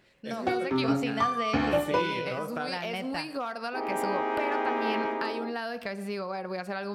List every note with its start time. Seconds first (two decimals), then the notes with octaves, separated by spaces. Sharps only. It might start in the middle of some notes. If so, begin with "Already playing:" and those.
0.47 F#4
0.71 C3
0.88 C#3
1.20 D6
1.53 D2
1.73 D4
1.94 B4
3.74 A#3 C4 D#4 E4 G4 G#4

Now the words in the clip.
No, No, se equivoca. Cocinas de él y sí. Sí, Es muy, la es neta. muy gordo lo que subo. Pero también hay un lado de que a veces digo, bueno, voy a hacer algo